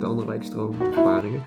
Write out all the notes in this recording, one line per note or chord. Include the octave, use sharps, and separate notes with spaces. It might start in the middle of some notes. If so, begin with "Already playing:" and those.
Already playing: G3 A#3 D#4
F#4
E4